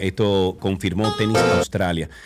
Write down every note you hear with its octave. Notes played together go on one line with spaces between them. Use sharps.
G#4
F2 B2 F3 A#3 A4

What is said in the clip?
Esto confirmó Tenis Australia.